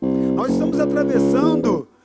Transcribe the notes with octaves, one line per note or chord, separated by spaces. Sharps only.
C2
F#1
C#2
C#2
E2
B1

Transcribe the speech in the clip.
Nós estamos atravessando